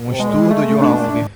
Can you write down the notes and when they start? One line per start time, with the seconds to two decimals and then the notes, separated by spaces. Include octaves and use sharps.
0.19 G#3
0.50 A3
0.81 D4